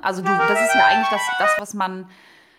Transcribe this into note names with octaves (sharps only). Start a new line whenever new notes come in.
G4
A#4
E5
G5
A5
C#6
B5
F#5
D#5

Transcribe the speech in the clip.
Also du, das ist ja eigentlich das, das, was man,